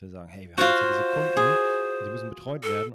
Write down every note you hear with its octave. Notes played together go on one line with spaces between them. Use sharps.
F4 F#4 C5
G#4
A4